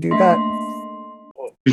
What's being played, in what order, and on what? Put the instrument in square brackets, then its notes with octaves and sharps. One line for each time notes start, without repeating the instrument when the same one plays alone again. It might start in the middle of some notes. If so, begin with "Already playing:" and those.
[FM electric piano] A3 A#3 D4 [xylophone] D#5 E5 [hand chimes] C6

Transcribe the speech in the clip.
do that? You